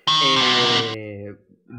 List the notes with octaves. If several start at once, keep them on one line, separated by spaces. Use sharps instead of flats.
D#3
C3 B3